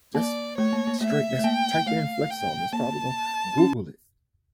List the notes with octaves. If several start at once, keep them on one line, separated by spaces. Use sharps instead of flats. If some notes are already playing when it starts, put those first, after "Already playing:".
A#3 D5
A3 C#5
A#3
A#3
A3 E5
A3
A#3 G5
A3 F5
G5
A#3 A5
C#4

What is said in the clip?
Just straight. That's type in Flex Zone. It's probably going to Google it.